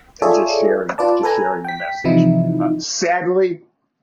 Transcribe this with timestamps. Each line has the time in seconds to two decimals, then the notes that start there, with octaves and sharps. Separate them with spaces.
0.22 F4 G#4 A4 C#5 D5 E5
0.98 F4 B4 D5 A5
1.23 A4 B4 G#5 A#5
1.64 G5 B6
2.04 C3 E3 F3 D#4 E4